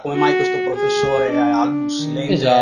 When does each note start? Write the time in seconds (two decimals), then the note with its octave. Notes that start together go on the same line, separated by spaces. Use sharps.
0.16 F#4
0.75 G#4
1.31 D4
1.99 D#3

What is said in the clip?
come mai questo professore Albus Silente Esatto.